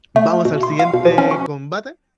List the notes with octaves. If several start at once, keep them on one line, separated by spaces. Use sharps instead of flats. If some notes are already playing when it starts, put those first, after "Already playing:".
A3
B2
C6
F5
B2
F3
C#4
C#6